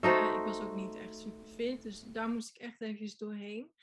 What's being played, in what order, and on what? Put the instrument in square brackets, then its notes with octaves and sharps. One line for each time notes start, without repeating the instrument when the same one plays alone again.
[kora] A3 D#4 F#4 C5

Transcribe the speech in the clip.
Uh, ik was ook niet echt super fit, dus daar moest ik echt even doorheen.